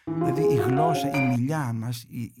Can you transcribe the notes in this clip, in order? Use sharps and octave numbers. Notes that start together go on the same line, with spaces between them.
E3
F4
G#4
F#4
F5
C#4
D7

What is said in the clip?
Δηλαδή η γλώσσα, η μιλιά μας, η,